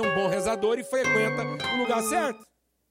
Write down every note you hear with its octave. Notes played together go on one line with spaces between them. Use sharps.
G4 C#5
D3 B3 C5 C#6
G5 C6
A3 D#6